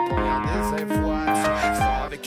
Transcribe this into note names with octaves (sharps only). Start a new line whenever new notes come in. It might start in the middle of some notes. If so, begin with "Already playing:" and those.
Already playing: F4 A#5
G#2
G#3
D#4
G#2 G5
D#5
G#2 F5
G5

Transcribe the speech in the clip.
poignarder cinq fois. Tu sors avec